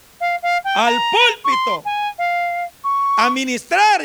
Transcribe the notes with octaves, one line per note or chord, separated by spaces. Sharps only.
F5
F5
G5
A#5
C#6
C6
G#5
F5
C#6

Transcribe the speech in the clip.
al púlpito a ministrar